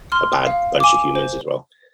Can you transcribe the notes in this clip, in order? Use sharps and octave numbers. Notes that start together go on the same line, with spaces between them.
C6 F6
F5
G#5 D6
C5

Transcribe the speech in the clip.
a bad bunch of humans as well.